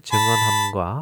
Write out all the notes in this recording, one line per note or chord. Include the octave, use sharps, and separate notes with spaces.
A5 B5